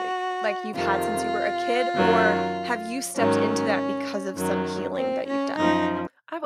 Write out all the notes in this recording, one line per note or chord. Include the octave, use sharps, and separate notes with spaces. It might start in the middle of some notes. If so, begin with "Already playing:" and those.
Already playing: F#4
F2 C3 D#3 F4
F#2 D#3 F#3
G#2 D#3 F#3 C#4
F#2 D#3 F#3
C4
C#4
F#2 F3 D#4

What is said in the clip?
that, like you've had since you were a kid? Or have you stepped into that because of some healing that you've done? I've